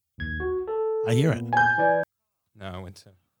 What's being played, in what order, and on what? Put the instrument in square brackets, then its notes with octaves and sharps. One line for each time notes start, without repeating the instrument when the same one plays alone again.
[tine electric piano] A#1 D#2 G#6
F#4
A4
A#2 B3
[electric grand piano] G#5 G6
[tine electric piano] E3 D5 G#6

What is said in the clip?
I hear it. No, I went to